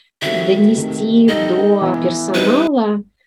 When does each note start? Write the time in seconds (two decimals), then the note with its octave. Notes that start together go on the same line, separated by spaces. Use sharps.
0.22 D#3 G3 C4 F#4 A4 E5
0.75 C3 D#3 A3
1.28 G3 D#4 A4 D#5
1.82 E3 B3 E4
2.34 G3 C4 D#4 B4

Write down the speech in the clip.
донести до персонала